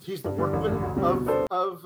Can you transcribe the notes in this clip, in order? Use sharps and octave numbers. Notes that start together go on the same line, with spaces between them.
G2
D3 G3 D4
A1
G2 D3
D2
C3 G3 D4
B2
B3 D4 A4 C5